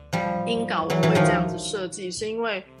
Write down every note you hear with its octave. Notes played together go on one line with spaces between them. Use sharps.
F3 G3
E3 F#3
E3 F#3
D#3 F3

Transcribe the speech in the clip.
音稿我会这样子设计？是因为